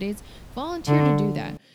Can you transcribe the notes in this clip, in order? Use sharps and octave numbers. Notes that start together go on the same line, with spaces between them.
D3